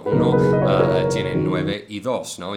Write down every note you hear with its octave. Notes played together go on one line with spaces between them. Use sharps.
B4
F#1 E2 B2 A#3 D#4 A#4
G#4 B4
D#5
C#5
B4
A#4 C#5
F#2 D#3 F#3